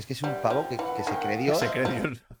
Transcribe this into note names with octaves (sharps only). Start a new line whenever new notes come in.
G3 F#5
G5
F3
G5
E3
F#5
A5
D#3 G#5
G5
F#5
F5
E5
F3
D#5
F3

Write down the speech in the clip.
es que es un pavo que, que se cree que Dios se cree Dios.